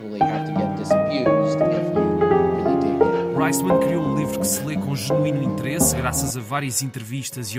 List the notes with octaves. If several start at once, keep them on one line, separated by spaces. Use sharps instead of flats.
D#3 G5
G2
G2 D#5
D#3 C#5
F3 D#5
F2 G#4
G#4
F2 G4
C#3 F4
F3 A#4
C#3
C#2 C5
C#2
G2
G2
D#3 C5
G2
D#2
C#3